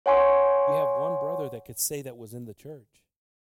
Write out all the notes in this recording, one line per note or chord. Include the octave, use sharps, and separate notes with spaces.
C#5 F#5 G#5 C6 C#6